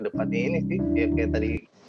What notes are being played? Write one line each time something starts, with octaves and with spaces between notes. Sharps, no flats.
C2 C3 E3 G3 C#4 D#4
C2 C3 E3 G3
D#2 D#3 F#3 D4 E4
D#2 D#3 F#3